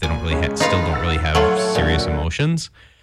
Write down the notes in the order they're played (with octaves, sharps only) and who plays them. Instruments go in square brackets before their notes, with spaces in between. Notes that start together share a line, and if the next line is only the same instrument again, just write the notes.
[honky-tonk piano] A#2 [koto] G#5
[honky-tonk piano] C#2 G#3 C#4
[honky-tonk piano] F2 B4 [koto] D#4 F4 F5
[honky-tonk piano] F#5 E6 A6
[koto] F#3 A3 F4 [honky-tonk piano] A4 C#5 F#5
[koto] A#2 [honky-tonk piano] D3 F#4 A4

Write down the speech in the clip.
They don't really ha- still don't really have serious emotions.